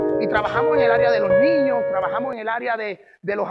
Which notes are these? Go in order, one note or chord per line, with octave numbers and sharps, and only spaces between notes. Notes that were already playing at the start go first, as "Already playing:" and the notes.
Already playing: D#4 F#4 G#4 A#4
C#5
D#5
A#4
C#5
C#5
C#5